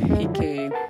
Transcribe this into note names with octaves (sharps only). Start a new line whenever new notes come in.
G#3
F#2 D3 F3 F#3 E4
G4
E5
A#4 B4 F#5 A5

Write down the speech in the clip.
y que,